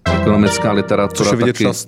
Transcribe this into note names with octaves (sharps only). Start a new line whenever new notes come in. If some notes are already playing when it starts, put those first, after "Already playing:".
F2 E3 G3 C5 E5
A#4 D5